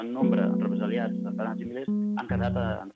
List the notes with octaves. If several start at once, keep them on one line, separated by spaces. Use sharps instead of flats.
F#3 A3 B3 B4
G#3
E2 A2 F#3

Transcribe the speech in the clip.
en nombre, represaliats, centenars i milers, han quedat en